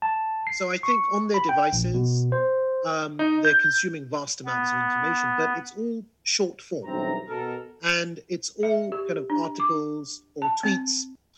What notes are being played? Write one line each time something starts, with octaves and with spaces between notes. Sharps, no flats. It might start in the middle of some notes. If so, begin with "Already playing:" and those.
A5
C7
C#6
B5
G5
A#1
B2
C5
D#4
G6
B3
B1 G2 E3 C4 A#5
B2 A4 A#4
E5
G4
D4
D6
A5
C4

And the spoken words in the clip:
so I think on their devices, um, they're consuming vast amounts of information, but it's all short form, and it's all kind of articles or tweets,